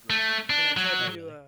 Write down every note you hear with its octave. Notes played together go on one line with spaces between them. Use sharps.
A3
D4
F#3